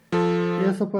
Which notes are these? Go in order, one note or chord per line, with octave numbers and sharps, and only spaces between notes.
F3 A4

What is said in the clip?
Essa foi